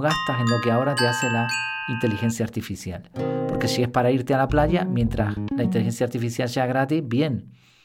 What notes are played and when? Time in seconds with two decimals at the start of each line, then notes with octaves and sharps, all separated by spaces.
0.11 C6 D#6 A#6 F7
0.47 D#6 G#6
0.97 A5 G6 G#6 F#7
1.22 E7
1.49 G6 D#7 F7
3.16 B2 D#3 C4
4.50 A#1
4.69 F#3
5.00 F1
5.19 G#2
5.37 G#2
5.51 C#4
5.64 F#3